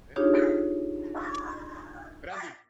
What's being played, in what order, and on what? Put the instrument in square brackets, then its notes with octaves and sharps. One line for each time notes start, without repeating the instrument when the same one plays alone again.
[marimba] D4 D#4 F4 G4 G#4 C#5